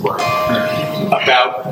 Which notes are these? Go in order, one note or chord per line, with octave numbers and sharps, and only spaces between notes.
F4 D#5 C6 D6